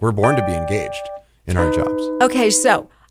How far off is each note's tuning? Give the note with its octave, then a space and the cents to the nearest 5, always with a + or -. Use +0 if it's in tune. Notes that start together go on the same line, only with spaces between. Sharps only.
D5 +0 G5 +10
D#4 +0 B4 +25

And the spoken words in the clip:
We're born to be engaged in our jobs. Okay, so